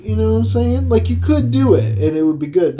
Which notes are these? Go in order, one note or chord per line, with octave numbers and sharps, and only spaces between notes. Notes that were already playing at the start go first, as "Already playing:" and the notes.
G2
F2
G2
F2
A#2
A2
G2
A2
G2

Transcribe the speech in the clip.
You know what I'm saying? Like you could do it and it would be good.